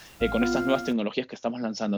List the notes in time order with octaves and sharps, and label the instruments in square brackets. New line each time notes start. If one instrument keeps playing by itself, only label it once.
[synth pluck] A1 [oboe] F5
[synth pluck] B3 F4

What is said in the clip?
eh, con estas nuevas tecnologías que estamos lanzando.